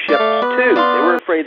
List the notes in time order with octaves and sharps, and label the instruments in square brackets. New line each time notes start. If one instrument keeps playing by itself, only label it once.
[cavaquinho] D5 F5
[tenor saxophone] A3
[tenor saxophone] B3 [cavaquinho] B4
[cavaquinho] D5 F5 C6